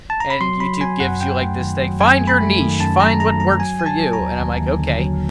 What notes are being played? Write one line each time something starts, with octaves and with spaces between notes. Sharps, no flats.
A5
A#5
B5
F#3 C6
F#3 B5
F#3 G#5
F#2 F#5
F#2 G5
A3
D#3
F#3
F#2 G#5
A3
B5
A3
D#3
F#2 A5
F#3 A#5
A3 A#5
F#3 A#5
F#3 G#5
F#3 G#5
A5
F#3
A#5
D#2
D#2
D#2
D3
F#3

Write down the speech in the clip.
and YouTube gives you like this thing: find your niche, find what works for you. And I'm like, okay,